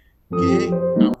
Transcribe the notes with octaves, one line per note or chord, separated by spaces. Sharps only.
F#2 F3 C4 A4 D#6
F3 G4
C5
F#3 G3 A#3 D#4